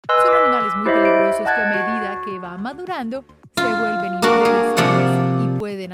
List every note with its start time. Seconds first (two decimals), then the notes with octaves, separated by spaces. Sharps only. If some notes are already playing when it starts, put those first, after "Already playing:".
0.09 B4 D#5 G#5 C6 E6 F#6
0.28 D6 E6 B6
0.86 E4 G4 C5 C#5 D#5 E5
1.05 D7
1.45 D#5 F#5 A5 F#6 G#6 A6
1.74 F#4
3.57 F4
4.22 A#3 D4 F#4 A#4
4.45 G#4
4.77 C3 F3 D5 F#5